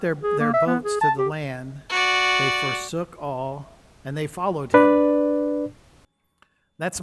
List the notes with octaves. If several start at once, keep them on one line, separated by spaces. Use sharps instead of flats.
G#4
A#3
E5
B3
G#4
A5
G4
F#4 D5
D4 B4 D5